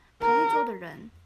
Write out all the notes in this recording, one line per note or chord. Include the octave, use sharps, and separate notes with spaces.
A#4